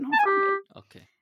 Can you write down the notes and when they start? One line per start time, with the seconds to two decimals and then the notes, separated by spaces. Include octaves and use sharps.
0.13 A5
0.19 G#5
0.25 G4